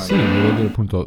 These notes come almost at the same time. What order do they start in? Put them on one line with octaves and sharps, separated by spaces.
B4 D4 C4 A#3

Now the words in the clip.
sì, anche. volevo dire appunto,